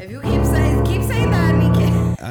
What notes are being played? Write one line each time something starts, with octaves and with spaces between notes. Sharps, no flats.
C#2 A2
A#1 E2